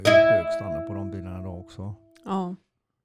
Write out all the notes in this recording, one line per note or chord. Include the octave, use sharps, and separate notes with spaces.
E4 D#5